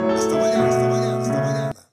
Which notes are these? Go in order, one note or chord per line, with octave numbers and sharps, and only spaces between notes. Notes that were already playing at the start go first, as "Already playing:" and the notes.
Already playing: A2 F#3 A3 C#5
A4
E4
B2 A3 F#4
C#3 A3